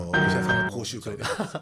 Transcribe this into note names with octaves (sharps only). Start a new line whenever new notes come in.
F#2 D#3 F#3 G6
G6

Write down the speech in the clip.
のお医者さんの講習会で